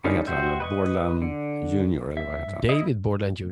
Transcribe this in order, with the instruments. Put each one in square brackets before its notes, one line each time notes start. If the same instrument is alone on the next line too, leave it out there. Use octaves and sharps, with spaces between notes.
[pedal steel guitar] D3 G3 C#4 D#4
F#4 G4 C5 E5
B4 D#5 C#6
D3
E5
E4 D#5